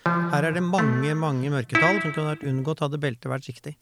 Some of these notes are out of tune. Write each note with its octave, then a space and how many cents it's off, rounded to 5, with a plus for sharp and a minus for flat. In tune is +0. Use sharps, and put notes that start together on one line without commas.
F3 -35
A3 -10
E4 -20